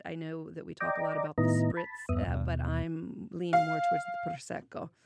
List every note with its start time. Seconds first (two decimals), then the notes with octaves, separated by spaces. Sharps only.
0.81 D5 D#5 G5 A#5 D6
1.38 A2 D#3 B3 E4 D#5 A#5
1.77 A5 B5
2.09 E2 G2 B3 E5 D#6
2.27 D#2 B2
3.53 F5